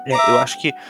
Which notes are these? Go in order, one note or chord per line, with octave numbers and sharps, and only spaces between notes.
E5 A#5 D6